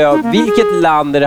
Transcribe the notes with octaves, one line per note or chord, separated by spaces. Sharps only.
D#4
A#3
D#4
G#4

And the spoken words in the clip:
jag, vilket land är det